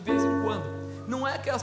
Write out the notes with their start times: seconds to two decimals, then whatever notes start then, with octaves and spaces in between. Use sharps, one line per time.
0.08 C#4 F4 A#4 C#5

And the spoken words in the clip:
vez em quando. Não é que as